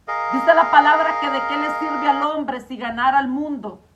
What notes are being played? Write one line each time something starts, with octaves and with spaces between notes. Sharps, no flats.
G#4 A#4 D#5 F5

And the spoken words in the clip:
Dice la palabra que de qué le sirve al hombre si ganara al mundo,